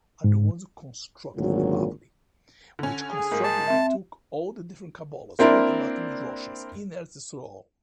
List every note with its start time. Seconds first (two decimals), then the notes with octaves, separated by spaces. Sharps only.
0.24 G#2
1.36 G#1 D2 A#2 F#3
2.79 D3 C#4
3.11 G#4
3.31 G#2 A#3
3.44 A5
3.67 C4 E5
5.39 A#3 C4 D4 E4 A#4